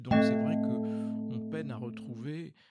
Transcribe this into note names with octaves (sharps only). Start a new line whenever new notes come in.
A3 C4 D#5 G5